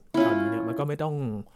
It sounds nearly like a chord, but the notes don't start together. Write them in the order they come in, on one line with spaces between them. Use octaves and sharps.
E4 C#4 F4